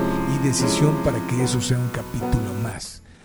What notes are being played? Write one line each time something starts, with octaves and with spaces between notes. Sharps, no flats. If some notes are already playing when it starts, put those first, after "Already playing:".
Already playing: C3 F3 G#3 C#4 E4
C3 F3 G#3 C#4 E4
B2 F#3 B3
B2 F#3 B3